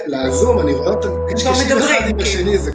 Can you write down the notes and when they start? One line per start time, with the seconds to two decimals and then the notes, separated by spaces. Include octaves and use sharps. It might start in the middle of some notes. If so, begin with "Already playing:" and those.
0.23 E2 B4
1.99 C#2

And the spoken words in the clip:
לזום, אני רואה אותם קשקשים אחד עם השני, זה